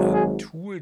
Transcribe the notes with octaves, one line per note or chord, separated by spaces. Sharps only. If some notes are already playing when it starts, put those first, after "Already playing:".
Already playing: G#1 G#2 F#3
G#4